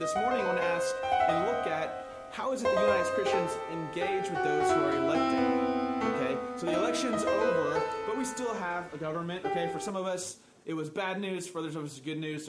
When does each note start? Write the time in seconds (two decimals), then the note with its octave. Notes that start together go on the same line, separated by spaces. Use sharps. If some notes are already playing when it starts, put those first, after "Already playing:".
Already playing: D#5
0.16 F#5
0.31 C5
0.39 B4
0.61 C5
1.03 G5
1.12 F#5
1.20 E5
1.29 D#5
2.65 C5
2.77 D#5
2.88 C5
3.26 G4
3.33 A4
4.01 G4
4.35 F#4
4.60 F#4
4.69 E4
4.91 E4
5.14 C4
5.37 B3
6.01 A3
6.05 B3
6.67 D#4
6.73 E4
7.13 D#5
7.27 C5
7.41 B4
7.75 A4
9.44 G4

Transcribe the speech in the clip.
This morning I want to ask and look at how is it that United Christians engage with those who are elected? Okay, so the election's over, but we still have a government. Okay, for some of us it was bad news, for others of us good news.